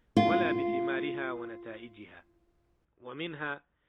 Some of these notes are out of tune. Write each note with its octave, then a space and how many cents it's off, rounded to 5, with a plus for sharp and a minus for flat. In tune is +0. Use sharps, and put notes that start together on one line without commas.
F4 -15